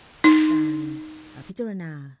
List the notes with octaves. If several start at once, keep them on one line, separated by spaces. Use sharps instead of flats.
D#4